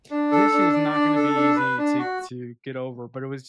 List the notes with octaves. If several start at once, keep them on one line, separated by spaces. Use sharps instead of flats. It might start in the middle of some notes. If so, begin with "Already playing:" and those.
D4
A4
D4
D5
D4
A4
D4
B4
D4
F#4